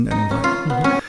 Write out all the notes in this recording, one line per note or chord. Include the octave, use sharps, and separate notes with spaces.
D#4
C#4
F4
B3
C#4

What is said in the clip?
en anden vej? Mm-hmm.